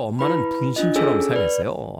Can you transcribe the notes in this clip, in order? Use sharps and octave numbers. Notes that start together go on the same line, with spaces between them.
E4 B4 B5
D4 F4 D#5
C#4 G#4 A4 C#5 G#5 E6
B4 D5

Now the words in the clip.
엄마는 분신처럼 사용했어요.